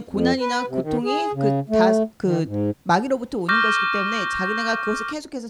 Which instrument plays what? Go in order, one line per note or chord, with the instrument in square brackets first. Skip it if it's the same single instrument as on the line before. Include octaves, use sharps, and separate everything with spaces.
[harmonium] F2
B4
C3
D#3
G#4
C#3
A3
D#3
G#2
[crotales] C#6 D6 F6 G6 A#6